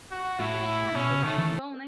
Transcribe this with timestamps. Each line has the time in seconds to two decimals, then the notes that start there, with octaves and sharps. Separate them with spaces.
0.11 F#4
0.40 A2 E4
0.95 B2 C#4
1.10 C#3
1.24 D#3 A3
1.38 E3